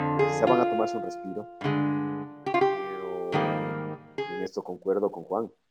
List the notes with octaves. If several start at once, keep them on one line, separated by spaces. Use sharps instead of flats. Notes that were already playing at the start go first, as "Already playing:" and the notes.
Already playing: F2 D3 F3
G#4
F4
G2 D3 G#3
G4
F4
G4
G#2 D#3 G3 A#3
G#4